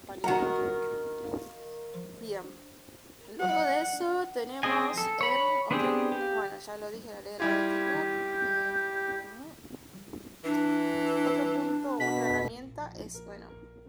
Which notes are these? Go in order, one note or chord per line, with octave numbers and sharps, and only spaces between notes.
D#3 F#4 A#4 F#5 A#5
F#5
C4 G#4 D#5 G#5
A4
C#5 B5
B3 C4 D4 G4 G#4
G4
G3 E4 F4 G4 G#6
G6
E3 D4
B2 B6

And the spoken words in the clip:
pánico que tuve. Bien, luego de eso tenemos em, otra, bueno, ya lo dije, la ley de la gratitud. Em, otro punto, otra herramienta es, bueno,